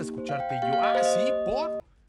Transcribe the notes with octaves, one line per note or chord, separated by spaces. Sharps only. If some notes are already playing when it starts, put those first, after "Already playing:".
Already playing: A#3 D#4 G4
C5
F5
G5
G5
A#3 G4 F5
F5
D#5
C5
D#5